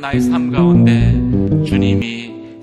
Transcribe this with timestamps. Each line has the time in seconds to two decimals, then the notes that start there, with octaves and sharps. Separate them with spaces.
0.13 B2
0.58 F3
0.75 A#2
1.00 A#1
1.13 B2
1.33 G2
1.52 D#3
1.72 G2